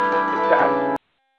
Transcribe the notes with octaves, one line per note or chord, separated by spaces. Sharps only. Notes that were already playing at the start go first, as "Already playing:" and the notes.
Already playing: G3 A3 D4 E4 B4
E3 G5
B5
A3 D4
A5
C#3 G5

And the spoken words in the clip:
success.